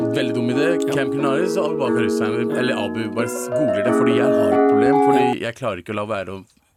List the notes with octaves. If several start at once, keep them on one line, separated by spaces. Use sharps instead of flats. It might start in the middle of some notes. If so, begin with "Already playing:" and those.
Already playing: C#4 E4 G#4 D#5
C#4 E4 G#4
A#3 E4 G#4 C#5
B4
A#4
A#4
A#3 E4 G#4
A#3 D#4 F#4
B3 F#4 B4
C#5
D#5
E5
A#3 C#4 E4 G#4 E5
C#5
D#5
E5
C#4 G#4 F#5
F#5
G#5
F#5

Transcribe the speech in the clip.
Veldig dum idé. Camp Culinaris og Abu Bakar Hussein. Eller Abu, bare googler det. Fordi jeg har et problem. Fordi jeg klarer ikke å la være å